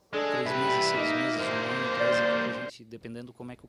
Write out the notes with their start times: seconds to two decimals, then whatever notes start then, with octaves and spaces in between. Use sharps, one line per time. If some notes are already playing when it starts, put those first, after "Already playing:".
0.13 G#3 D4 A4
0.45 C2 G4 B4 E5
0.94 A#3 D#4
1.39 G2 A#3 C5
2.00 D5